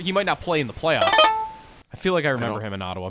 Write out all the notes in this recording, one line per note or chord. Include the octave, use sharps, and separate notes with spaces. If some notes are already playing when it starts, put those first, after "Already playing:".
E5
G4
A4
D#5
A4